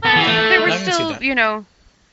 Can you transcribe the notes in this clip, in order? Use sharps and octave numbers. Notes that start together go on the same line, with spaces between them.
B3
E3
A3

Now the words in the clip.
but there were I can see still, you know,